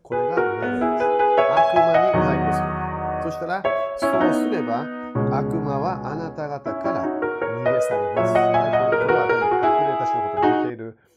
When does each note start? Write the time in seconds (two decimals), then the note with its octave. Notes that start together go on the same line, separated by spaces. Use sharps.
0.12 G#4 B4
0.37 F#4 A#4
0.62 B3
0.81 E4 G#4
1.00 G#4 B4
1.19 G#4 B4
1.37 C#5 E5
1.57 E5 G#5
1.76 E5 G#5
1.94 D#5 F#5
2.13 E2 D#3 F#3
3.64 C#5 E5
4.02 C#4 E4
4.13 E4
4.20 B3 D#4
5.15 C#2 B2 G#3 C#4
6.66 C#4 E4
6.84 C#4 E4
7.03 D#4 F#4
7.22 F#4 A#4
7.41 A#4 C#5
7.66 B4 D#5
7.91 G#4 B4
8.16 A#2 F#3 C#5 E5
8.35 D#5 F#5
8.54 E5 G#5
8.73 D#5 F#5
8.92 A#4
9.00 B4
9.08 F#4 A#4
9.29 A#4
9.41 G#4
9.51 F#4
9.63 E4 G#4
10.37 G#4
10.42 D#4 F#4